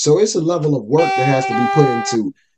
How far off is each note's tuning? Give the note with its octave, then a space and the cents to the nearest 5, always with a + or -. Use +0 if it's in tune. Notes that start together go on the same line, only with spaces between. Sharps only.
G4 -25
G4 +20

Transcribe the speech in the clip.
So it's a level of work that has to be put into,